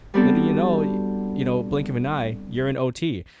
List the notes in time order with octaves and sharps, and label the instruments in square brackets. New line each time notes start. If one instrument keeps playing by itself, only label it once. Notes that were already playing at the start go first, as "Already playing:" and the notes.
[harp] G3 B3 C4 D4 F#4 A4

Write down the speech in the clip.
little you know, you know, blink of an eye, you're in OT.